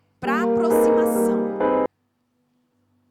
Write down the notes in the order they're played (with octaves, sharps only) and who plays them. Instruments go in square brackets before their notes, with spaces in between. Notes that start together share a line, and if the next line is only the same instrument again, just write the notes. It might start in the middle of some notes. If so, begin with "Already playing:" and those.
[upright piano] G3 [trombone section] A#3
[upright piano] C4 D#4 G#4 B4
G3
C4 D#4 G#4 B4